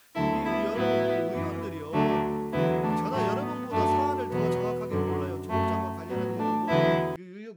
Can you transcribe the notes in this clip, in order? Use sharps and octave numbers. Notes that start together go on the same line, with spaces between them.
D2 D3 F#3 E4 A4
B3 E4
A2 F#3 B3 E4
F#2 E3
D2 D3 F#3 A3 D4
E2 D3 F#3 B3 E4
A3 D4
A2 F#3 A3
B3
F#2 F#3 A3 D4
E2 B2 F#3 B3
F#2 D3 F#3
F#2 F#3 A3
A2 F#3 B3
A3 D4
E2 D3 F#3 B3 E4